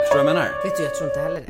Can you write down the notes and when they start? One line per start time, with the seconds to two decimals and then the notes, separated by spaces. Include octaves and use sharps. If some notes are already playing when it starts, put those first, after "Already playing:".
Already playing: D5
0.11 C#5